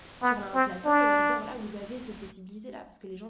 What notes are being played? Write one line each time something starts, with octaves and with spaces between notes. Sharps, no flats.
B3
C4
D4